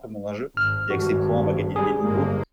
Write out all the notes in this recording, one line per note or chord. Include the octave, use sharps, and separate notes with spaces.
G#1 F6
G#1 G2 F#4
G3 G#4
G1 G#3 A#3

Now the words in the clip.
comme dans un jeu. Et avec ces points, on va gagner des niveaux.